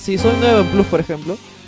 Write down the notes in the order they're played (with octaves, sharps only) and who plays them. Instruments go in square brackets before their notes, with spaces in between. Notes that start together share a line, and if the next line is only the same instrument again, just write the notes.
[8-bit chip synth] F#2 [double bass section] C#3 C4 [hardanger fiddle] G5